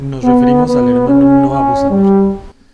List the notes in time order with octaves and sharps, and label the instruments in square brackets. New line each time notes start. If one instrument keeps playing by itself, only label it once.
[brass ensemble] B3
B3
C#4
C#4
G3